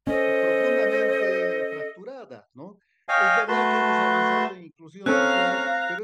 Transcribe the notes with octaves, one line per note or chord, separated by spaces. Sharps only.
C#4 A4 C5 D#5
C#5 D#5 F5 G5 G#5
A3 F#4 B4 A5 C6
C4 C#4 A4 F5 A#5 F#6